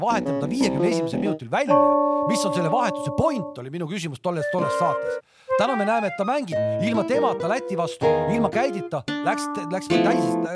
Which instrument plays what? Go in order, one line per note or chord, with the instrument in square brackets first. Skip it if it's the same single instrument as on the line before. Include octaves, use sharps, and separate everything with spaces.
[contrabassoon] B1
C#3
B1
C2
F3
E3
E1
D#3
[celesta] D4 C#5 D5 A5 C#6
[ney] D5
[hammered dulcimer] A#4 C5 D5 [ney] C6
[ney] B4
[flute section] C5
G4
G#5
F5
D#6
[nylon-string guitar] A2 D#5
E4
G3 A#4
F4 B4
E2 D#3 G#4 A#4 F5 G#5
F4 G#4
[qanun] D4
F3 A3 B3 E4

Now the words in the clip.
vahetame ta viiekümne esimesel minutil välja. mis on selle vahetuse point, oli minu küsimus tolles, tolles saates. täna me näeme, et ta mängib ilma temata Läti vastu, ilma käidita, läks, läks meil täis,